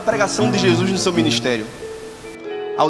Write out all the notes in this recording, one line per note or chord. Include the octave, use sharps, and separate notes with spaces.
C#3
B2
B2
A#2
G#2
A#2